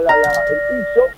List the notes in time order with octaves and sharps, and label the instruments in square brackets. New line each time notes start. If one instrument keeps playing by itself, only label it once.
[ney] D5 [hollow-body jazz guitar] A#5 [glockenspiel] F6 A#6